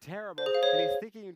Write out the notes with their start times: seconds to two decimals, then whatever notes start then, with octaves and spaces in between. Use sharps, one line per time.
0.38 C5
0.46 G#4
0.54 F5
0.63 C#5